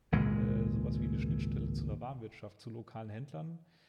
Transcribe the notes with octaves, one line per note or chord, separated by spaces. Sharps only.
G#1 C#2 A#2 G#3